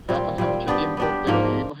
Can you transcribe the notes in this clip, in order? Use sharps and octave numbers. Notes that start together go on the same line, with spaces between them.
A#2 G3 C4
A#2 G3 C4
B3 D4 G4
B3 D4 G4
G#2 F3 A#3